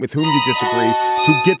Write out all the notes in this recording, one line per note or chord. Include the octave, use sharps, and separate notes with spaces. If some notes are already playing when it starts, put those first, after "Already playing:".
A#5 B5 D#6
F#4 D#5 A5
D#6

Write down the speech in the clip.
with whom you disagree to get